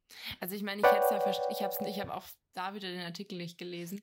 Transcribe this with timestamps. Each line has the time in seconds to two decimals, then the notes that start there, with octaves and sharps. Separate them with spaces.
0.84 B4 C#5 D5 F#5 G5